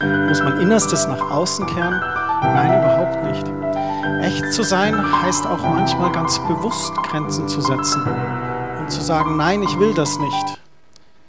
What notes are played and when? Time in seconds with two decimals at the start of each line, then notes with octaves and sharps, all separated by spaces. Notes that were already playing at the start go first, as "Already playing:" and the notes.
0.01 G2 D3 G6
0.14 F#6
0.28 G6
0.41 E6
0.81 G2 D3 D6
0.94 E5
1.21 C6
1.62 E2 B2 D6
1.82 G6
1.91 F#6
2.02 E6
2.16 D6
2.29 A5
2.42 C2 C3 E3 G5
2.55 F#5
2.69 E5
2.82 E5
3.23 G2 D3
3.62 E5
3.76 G5
3.89 A5
4.03 G2 D3 G6
4.43 A6
4.63 G6
4.83 F#2 D3 G6
4.93 E6
5.04 D6
5.13 C6
5.23 B5
5.64 E2 C3 E3 G5
5.77 G5
5.91 B5
6.04 C6
6.15 D6
6.25 C6
6.34 B5
6.44 G2 E3 A5
6.57 B5
6.71 C6
6.84 D6
6.98 C6
7.11 D6
7.24 G2 D3
7.65 C6
7.78 E6
7.92 E6
8.05 C2 B2
8.86 D2 D3
9.20 C6
9.25 D6
9.66 G2 D3 C6
10.06 B5
10.20 B5
10.33 G5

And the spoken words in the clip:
Muss mein Innerstes nach außen kehren? Nein, überhaupt nicht. Echt zu sein heißt auch manchmal ganz bewusst Grenzen zu setzen und zu sagen, nein, ich will das nicht.